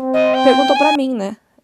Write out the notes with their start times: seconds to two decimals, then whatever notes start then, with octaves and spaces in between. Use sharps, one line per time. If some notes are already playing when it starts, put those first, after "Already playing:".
Already playing: C4
0.13 D#5
0.34 G5
0.75 G#5